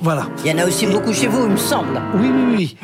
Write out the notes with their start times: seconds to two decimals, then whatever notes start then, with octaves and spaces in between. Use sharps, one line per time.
0.18 C#3 E3 A#3
0.50 E2 C#3 E3 G3
0.84 A#2 G3 C#4 E4
1.16 C#2 C#3 G#3 B3 E4
1.49 G#2 E3 A#3
1.83 G#2 D#3 A#3 E4
2.16 G2 D#3 G#3 D#4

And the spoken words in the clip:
Voilà. Il y en a aussi beaucoup chez vous, il me semble. Oui, oui, oui.